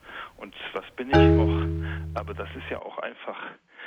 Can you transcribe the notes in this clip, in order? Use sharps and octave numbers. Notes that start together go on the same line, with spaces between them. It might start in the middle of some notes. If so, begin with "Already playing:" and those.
E2 D#3 E4 G#4